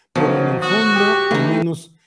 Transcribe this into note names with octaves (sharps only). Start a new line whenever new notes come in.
B2 D#3 F3 F#3
F#4 D#6
G4
E3 A3 D#4